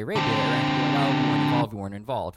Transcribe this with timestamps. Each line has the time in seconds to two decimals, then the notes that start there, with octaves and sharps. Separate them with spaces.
0.16 D3 C4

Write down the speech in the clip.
Arabia, Iran can be like, "Oh, we weren't involved. We weren't involved."